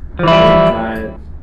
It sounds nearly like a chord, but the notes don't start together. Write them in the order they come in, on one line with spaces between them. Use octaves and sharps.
F3 E3 E4 G3